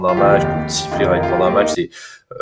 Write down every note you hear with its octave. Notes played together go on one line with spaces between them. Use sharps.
F4
F1 D#2 D#3 G4
F1 F2 D#3 F4
A#4
F4
G4
A#3
D#4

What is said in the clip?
d'un match, ou de siffler à une mi-temps d'un match, c'est